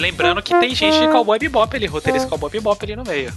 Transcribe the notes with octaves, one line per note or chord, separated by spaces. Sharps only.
F4
F4
D#4
C4